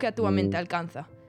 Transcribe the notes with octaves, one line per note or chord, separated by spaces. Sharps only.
G2